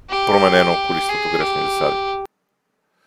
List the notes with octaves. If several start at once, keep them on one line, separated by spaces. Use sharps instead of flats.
G4
G#4
G4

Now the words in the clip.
променено количеството грешни засади.